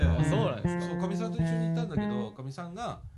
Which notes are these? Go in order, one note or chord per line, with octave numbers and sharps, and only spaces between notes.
E2
D#3
F3
E3
G#3